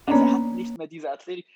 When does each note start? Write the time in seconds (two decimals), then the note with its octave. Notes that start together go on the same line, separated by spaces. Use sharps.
0.08 D4
0.11 A#3 B3 C#4